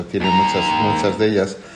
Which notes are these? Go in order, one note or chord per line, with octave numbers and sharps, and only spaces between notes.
D#2 A#5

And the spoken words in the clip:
obtienen muchas muchas de ellas